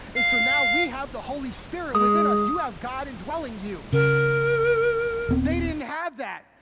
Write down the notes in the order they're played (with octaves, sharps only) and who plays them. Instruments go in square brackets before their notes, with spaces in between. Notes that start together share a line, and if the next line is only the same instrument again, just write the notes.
[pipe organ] F5
[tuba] G#3 [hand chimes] D#6
[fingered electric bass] C#3 [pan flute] A#4
[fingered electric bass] D#1 B3 C4